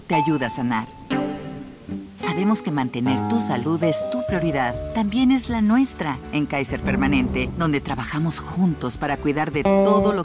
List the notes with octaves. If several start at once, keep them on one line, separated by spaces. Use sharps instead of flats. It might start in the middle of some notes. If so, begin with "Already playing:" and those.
A5
D3 G3 C4
G#4
G#2
D#5
D#1 C2 G3
G3